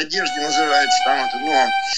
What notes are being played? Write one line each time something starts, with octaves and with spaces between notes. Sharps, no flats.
F#5
G5
G5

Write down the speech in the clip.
одежде, называется там ну,